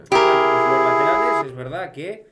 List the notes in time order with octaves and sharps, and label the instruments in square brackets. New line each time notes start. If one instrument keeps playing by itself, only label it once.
[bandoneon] E4 G#4 [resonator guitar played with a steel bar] G4 A#4